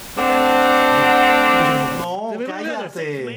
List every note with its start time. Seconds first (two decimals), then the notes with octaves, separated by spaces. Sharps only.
0.17 A3 C4 D4 F#5